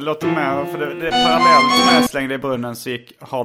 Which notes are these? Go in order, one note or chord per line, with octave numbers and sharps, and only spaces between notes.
E3
F3
B3 F#5
B3 C6
B3 C#6
C4
B3